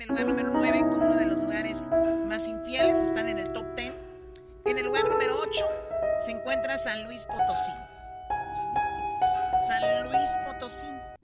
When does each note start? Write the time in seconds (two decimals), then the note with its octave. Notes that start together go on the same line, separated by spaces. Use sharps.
0.09 C#4
0.18 B3
0.27 C#4
0.54 D#4
0.67 E4
0.79 D#4
1.01 E4
1.92 E4
2.79 E4
2.83 F#4
4.66 G#4
4.96 A4
5.03 B4
5.10 A4
5.57 D#5
5.91 E5
6.02 D#5
6.48 E5
7.29 G#5
7.39 F#5
8.30 G#5
8.76 G#5
9.22 F#5
9.53 F#5
9.82 D#5
10.14 F#5